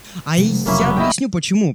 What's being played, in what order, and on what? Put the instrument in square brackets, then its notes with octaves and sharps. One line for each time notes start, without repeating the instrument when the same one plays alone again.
[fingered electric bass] C3 F3 A3
[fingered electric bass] F1 C#3 F#3 [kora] A#3 C#4 E4
[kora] B3
E4 D#5 G5